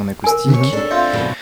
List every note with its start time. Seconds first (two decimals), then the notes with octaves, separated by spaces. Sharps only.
0.24 A#4 G#5
0.54 C#5
0.73 D4 A4
0.91 C4 F4 E5
1.13 F#2 B2 D3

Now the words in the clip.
en acoustique. Mhm.